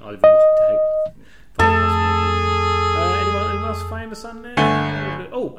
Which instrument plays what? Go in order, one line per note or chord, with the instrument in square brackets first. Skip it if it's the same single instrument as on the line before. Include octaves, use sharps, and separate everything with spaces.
[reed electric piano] D#5
[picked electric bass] F2 A3 [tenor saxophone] G#4 [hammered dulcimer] A4
[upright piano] G1 D3 A3 G#5 G7